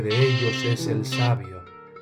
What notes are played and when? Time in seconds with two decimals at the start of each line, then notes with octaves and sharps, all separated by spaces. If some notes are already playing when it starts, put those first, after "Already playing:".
0.11 A3
0.20 C3 C4
0.79 E3
0.86 D3
0.94 C3
1.12 C4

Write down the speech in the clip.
de ellos es el sabio,